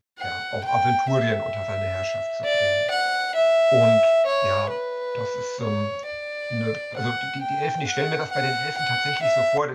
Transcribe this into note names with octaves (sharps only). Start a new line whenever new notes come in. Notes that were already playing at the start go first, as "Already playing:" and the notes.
F#5
G5
E5
D5
F#5
E5
C#5
B4
C#5
D5
F#5
G5
F#5
F#5
F#5
E5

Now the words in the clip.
ja, auch Aventurien unter seine Herrschaft zu bringen. Und ja, das ist ähm, eine, also die, die, Elfen, ich stelle mir das bei den Elfen tatsächlich so vor,